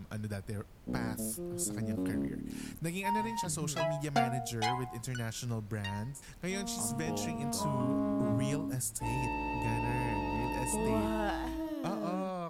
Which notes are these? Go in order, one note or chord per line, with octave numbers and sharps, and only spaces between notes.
B1
A2
F3
G#2
A2
F#2
C#2
D1
A#5
E5 G#5 B5
A#3 F5 F#5
F#5 G#5 B5 C6
F#6
A#5
A#3
G#3 B5
C#4
A1 D2 D#4 A5 A#5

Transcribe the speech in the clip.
ano dati, path sa kanyang career. Naging ano rin siya, social media manager with international brands. Ngayon, she's Ang venturing bongga. into real estate. Ganun. Real estate. Oo.